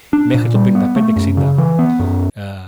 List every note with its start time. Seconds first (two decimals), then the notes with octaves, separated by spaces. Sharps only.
0.13 D4
0.34 A#2
0.54 G3
0.75 B3
0.96 A3
1.16 F#2
1.37 C#3
1.58 E3
1.79 B3
1.99 F#2